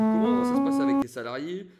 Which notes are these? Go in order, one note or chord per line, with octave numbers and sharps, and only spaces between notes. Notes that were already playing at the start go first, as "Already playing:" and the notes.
Already playing: A3
B3
C#4